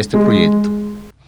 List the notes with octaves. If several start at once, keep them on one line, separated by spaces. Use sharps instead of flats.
G#3